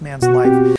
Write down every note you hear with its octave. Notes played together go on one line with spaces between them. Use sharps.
B2 F#4
C4 G4